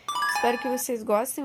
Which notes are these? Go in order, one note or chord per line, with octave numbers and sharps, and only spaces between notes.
D6
B5
G#6
A6
G#5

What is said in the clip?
espero que vocês gostem.